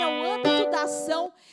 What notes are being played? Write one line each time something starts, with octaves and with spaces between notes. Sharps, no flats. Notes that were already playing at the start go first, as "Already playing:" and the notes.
Already playing: B3
D4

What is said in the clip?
ao âmbito da ação